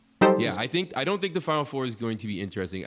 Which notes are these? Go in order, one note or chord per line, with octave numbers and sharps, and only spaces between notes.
F#3 G3 D#4 G4 A4 C5